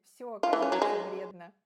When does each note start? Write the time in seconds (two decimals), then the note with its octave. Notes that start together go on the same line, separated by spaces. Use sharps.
0.43 F4
0.53 E3
0.62 C#4
0.72 F#3
0.82 G#3